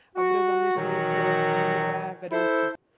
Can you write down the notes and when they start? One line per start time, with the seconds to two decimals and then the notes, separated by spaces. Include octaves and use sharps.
0.16 F#4
0.77 B2 D#3 E3 F#3 D#4 F#4
2.32 E4 A4 C5